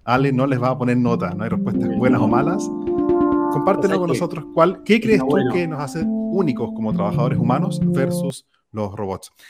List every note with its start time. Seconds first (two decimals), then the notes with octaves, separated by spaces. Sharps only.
0.17 D3
1.07 F3
1.52 G3
1.74 C4
1.97 A3
2.08 D4
2.19 D4
2.31 F4
2.42 D4
2.87 F4
2.98 D4
3.09 F4
3.21 D4
3.32 D4
5.12 C4
6.02 A3
6.91 F3
7.14 D3
7.36 F3
7.82 F3